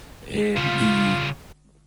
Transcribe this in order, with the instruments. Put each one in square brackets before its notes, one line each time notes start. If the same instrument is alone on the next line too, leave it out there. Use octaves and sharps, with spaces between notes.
[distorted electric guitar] C#3 G3 [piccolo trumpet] F4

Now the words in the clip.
eh, y